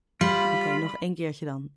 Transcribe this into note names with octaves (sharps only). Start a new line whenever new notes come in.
G3 F4 B5